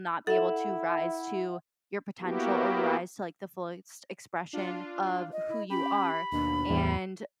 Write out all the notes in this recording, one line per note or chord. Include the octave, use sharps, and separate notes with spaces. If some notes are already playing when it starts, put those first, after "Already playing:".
E4 A4 E5 F#5
A#3 B3 E4 F#4 G4
D4 F4
D#5
E4
C#4 G4 B5
D#2 B2 D4
E2 A2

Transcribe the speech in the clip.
not be able to rise to your potential or rise to like the fullest expression of who you are. And